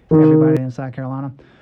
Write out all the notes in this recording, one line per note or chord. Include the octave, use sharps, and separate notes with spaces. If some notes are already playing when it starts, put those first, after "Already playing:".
D#3